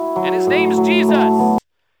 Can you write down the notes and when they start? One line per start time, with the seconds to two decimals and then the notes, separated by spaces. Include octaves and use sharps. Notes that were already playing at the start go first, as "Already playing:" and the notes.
Already playing: E4 F#4
0.16 F#3
0.47 A2
0.77 F#3
1.08 A2 A3
1.39 F#3 B3